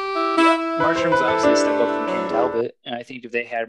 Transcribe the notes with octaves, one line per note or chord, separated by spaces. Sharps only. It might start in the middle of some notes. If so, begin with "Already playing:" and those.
Already playing: G4
E4
E4
E4
E3 B4
C5
E3
B4
E4
A4
D4 G4
A3
E4
F#3
E2